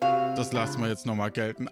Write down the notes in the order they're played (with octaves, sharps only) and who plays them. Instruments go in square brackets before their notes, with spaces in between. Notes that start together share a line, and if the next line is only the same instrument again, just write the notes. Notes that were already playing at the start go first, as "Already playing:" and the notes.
[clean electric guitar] C3 [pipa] F#4 F5
[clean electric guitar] C#2 [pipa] D4